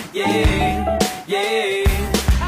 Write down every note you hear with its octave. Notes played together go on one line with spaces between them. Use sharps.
A2 G3 D#4 A5
F#5
E5
F#5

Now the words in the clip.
Yeah, yeah.